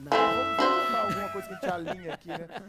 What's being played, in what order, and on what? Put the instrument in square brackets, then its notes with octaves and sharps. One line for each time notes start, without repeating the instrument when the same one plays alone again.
[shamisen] E3 A3 C4 [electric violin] E5
[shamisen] D4 F#4 C5